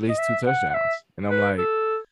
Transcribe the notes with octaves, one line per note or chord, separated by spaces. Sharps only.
D#5
E5
F#5
F#5
E5
B4
A4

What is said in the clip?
least two touchdowns, and I'm like,